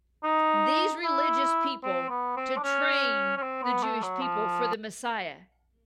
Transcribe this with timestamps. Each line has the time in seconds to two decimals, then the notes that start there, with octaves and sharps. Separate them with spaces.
0.23 D#4
1.04 E4
1.83 C4
2.10 B3
2.37 C4
2.58 D4
2.63 C#4
3.37 C#4
3.43 C4
3.63 B3
3.83 A3
4.03 F#3
4.22 F3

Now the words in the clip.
these religious people to train the Jewish people for the Messiah.